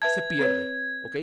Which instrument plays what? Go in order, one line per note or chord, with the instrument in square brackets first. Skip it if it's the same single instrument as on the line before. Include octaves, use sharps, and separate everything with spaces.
[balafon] B4 E5 A5 [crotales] G#6
[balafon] C4 B4 C#5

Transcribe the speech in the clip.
se pierde, ¿ok?